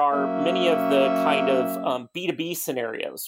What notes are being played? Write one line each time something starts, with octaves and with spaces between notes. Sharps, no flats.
F#3 A#3 C#4 E5